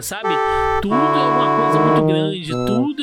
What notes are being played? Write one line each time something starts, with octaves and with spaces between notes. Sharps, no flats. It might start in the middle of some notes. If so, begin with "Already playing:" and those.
G4 A4
D3 E4 F#4
D#3
B2 E6